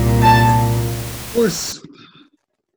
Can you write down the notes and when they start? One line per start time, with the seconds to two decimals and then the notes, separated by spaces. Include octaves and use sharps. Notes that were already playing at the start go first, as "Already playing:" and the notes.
Already playing: C2 A#2
0.22 A5